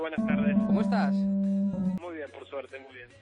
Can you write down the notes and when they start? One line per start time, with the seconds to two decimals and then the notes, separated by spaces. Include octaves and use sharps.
0.18 A3
0.30 G3
0.43 G3
0.55 A3
0.70 G3
1.73 F#3